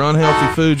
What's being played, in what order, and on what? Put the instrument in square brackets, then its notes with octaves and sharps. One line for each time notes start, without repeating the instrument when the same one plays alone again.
[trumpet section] D#4 F#4 A4